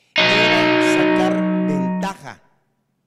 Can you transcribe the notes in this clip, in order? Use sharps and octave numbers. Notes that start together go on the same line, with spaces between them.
F#3 D#4